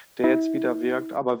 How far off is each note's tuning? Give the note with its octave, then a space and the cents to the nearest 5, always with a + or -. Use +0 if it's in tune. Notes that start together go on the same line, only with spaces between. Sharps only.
E4 -35